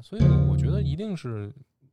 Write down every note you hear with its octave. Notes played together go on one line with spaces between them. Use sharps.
D#2 C#3 F3